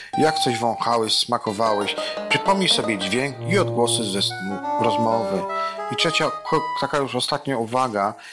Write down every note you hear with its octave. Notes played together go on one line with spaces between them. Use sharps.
G5
G4
G5
A#4
D#5
G#3
A4
A3
A#3
D#5
G4
A#2
F#5
C#4
D4
G3
E5
G#4
D#5
B5